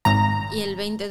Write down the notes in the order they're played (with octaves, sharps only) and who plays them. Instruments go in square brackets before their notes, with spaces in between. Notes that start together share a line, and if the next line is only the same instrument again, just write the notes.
[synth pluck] G#1 A#5